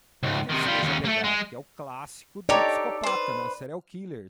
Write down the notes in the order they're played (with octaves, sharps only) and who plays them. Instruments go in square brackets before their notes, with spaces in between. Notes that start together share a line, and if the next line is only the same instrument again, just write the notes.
[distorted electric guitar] C#2 G#2
C3 D#3
G3 F4
D#2 C#4
A3 A#3
G#3
[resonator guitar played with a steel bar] D#4 A4 [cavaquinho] G4 C#5 A#5 [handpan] D5
[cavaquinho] B4 C5